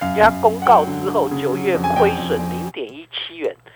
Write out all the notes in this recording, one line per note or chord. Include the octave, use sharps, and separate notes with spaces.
F#2 F5
F#2
F#2
F#5
F#3 G5
D3
D3
C#3
F#3
F2
G#5
F2 G5
F2
F2